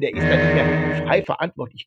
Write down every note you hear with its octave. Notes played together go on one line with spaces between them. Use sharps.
E2 D#3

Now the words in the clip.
der ist da nicht mehr frei verantwortlich